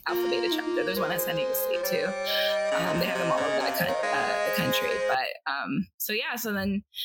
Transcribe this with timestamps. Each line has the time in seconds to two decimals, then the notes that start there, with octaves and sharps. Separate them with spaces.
0.08 A#3 F4
0.52 D#4
0.67 F4
0.81 A#4
0.96 G#3 C5
1.73 F3
1.83 G3 C#5
2.16 C#5
2.27 D#5
2.71 C#3
2.87 A#2
2.94 C3
3.15 C3
3.37 C#3
3.49 D#5
3.59 C3 F5 G#5
3.79 C5
3.87 D#3 C#5
3.95 D#5
4.03 G#3 F5
4.25 F5
4.29 D#5
4.47 C5
4.91 G#3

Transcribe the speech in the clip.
Alpha Beta chapter. There's one at San Diego State too. Um, they have them all over the country uh, the country. But um, so yeah, so then